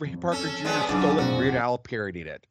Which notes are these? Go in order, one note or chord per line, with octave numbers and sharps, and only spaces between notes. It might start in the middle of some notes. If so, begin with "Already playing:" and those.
F2
C#4 A4
G#3 B3 C4 B4 D5 A5
C#2 G#2 F#3 C#4 D4 D6 A6
F2 B2 C4 F#4
G#3 F#5